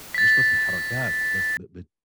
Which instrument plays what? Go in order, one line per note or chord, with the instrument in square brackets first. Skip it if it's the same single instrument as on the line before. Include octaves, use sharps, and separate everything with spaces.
[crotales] A6 B6